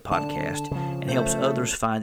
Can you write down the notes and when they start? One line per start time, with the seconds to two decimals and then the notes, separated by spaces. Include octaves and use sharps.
0.11 D3 A5
0.71 C#3 F3
1.08 A3 C5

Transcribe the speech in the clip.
podcast and helps others find